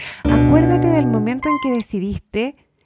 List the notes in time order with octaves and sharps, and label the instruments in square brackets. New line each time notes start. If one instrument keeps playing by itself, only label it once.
[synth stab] C#2 [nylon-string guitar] B2 D4
[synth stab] C6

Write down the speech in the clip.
acuérdate del momento en que decidiste